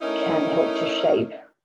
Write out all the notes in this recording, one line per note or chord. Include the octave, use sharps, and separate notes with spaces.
A3 C#4 D#4 E4 A#4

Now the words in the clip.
can help to shape